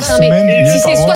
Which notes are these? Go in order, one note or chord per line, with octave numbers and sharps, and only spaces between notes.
D#5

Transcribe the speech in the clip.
par hein, mais si 1000 si par c'est mois.